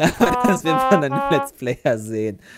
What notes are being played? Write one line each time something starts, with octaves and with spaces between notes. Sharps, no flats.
B3
C4
C#4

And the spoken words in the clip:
Das wird man dann im Let's Player sehen,